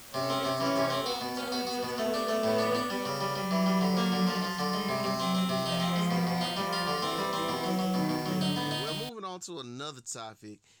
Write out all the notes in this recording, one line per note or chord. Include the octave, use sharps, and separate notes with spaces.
C3 C#4
C4
C3
E3 C#4
C3
C4
B3 F#4
B2
C#4
F#4
F#4
B2
A3
D4
A3
A2 B3
D4
D4
G3
C#3
G3
F#3 G3
E3
G3
D3
A#3
D3
F3
F3
D3
G3 G#3
C3
C3
F#3 C4
C4
C3
F3 D#4
C4
G#3
B2
B2
D#4
F3 G3
F4
D3
E3 C4
G3
C4
B2
F#3
F#3
B2 D#3
B2
F#3
D3 D#4
B3
D#4
D#4